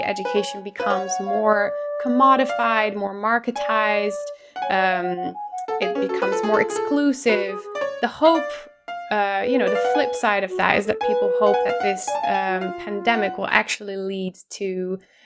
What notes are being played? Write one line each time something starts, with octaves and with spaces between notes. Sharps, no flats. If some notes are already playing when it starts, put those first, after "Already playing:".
Already playing: G#5
B4
C#5
B4 F5
C#5 F#5
F#5
F5
D5
F5
D5 G#5
F#5
C#5 G#5
D5
F5
F#5
F#5
G#5
F#5
A4 F#5
G#4 F5
C#4 B4
F#4 A4
F4 B4
A4
G#4
A4
G#4
A4
F#4 B4
G#4
G#4
D5
C#5
F5
D5
F5
B4
D5
F5
F#5
G#5
F#4
G#4
A4
B4 G#5
F#5
G#5
F5
F#5
D5 G#5
A5
F5 G#5
G#5
F#4
F4 F5
F#5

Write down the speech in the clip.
Education becomes more commodified more marketized um, it becomes more exclusive. The hope uh, you know the flip side of that is that people hope that this um, pandemic will actually lead to